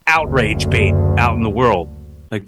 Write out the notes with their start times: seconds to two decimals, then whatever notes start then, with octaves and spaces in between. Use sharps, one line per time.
0.18 F#1 D2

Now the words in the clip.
outrage bait out in the world. Like